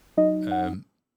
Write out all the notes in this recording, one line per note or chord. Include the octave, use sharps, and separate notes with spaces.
F#3 D#4 D#5
F#5